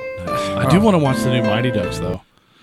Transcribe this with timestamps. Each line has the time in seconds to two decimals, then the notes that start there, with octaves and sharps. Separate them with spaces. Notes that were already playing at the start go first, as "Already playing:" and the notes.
Already playing: C5
0.27 F#2 D3 G3 D5
1.05 B2 A3 C4 E4 C5
1.44 C5
1.83 A1 E3 A4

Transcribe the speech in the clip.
Nice. I do Oh. want to watch the new Mighty Ducks though.